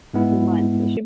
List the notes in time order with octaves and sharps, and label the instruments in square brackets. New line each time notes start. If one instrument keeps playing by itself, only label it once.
[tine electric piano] G#2 G#3 B3 E4